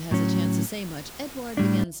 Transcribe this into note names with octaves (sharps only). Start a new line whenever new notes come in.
A2 F#3 C#4
A2 G3 D4